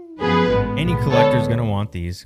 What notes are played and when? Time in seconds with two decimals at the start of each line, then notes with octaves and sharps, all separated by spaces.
0.21 F#2 F3 B3 G#4 B4
0.51 A1 G#2 G#3 B3
0.81 B1 A2 G#3 B3
1.11 D2 D3 G#3 B3 A4 C#5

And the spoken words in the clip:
any collector is gonna want these.